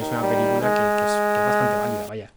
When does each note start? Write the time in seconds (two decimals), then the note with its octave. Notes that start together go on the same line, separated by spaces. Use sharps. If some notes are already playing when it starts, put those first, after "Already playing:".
Already playing: D#2 D#3
0.21 G3
0.61 G#3